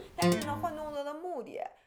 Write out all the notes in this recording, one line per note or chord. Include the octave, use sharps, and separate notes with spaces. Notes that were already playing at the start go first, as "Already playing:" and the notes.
F3
A3
G#2